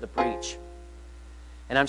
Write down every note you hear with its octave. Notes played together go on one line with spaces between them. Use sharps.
F3 F4 G#4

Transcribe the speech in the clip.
the breach. And I'm